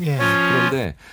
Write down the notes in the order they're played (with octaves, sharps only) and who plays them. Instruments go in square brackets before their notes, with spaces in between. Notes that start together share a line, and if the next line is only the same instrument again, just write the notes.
[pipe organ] F3 C#4 F4 [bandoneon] C#5